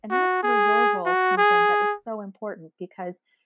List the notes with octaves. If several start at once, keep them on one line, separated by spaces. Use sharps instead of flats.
F#4
G#4
F#4
G#4